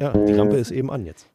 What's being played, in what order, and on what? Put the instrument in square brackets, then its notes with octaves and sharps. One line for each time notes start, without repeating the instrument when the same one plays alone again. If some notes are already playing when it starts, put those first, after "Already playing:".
[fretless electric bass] G#2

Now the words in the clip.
Ja, die Lampe ist eben an jetzt.